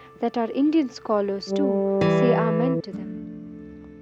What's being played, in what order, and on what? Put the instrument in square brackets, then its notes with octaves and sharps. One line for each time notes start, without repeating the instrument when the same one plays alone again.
[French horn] G3
[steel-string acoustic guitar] E3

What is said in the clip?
that our Indian scholars too say amen to them.